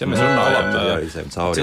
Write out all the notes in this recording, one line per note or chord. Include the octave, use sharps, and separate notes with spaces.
B4 C#5 E5 G#5 F#6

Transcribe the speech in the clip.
Ja mēs Mhm. Runājam cauri, jā.